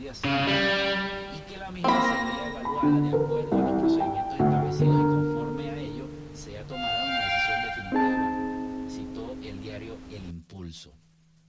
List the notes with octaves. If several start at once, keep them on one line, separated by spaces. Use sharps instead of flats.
C#3
G3
A#3 C4 B5 A#6
B5
D3
A#4
C2
E4
G5
D2
D3 B3 A#4
F5
G5
C4 D#4 G#4 A5